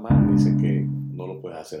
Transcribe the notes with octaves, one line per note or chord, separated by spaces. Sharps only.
C#3 G#3 B3 D4